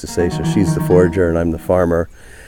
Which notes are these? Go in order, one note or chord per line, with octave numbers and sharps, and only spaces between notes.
A#3
F#3
D#3
E3
E3
D#3
D#3
E3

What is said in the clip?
to say. So, she's the forager, and I'm the farmer.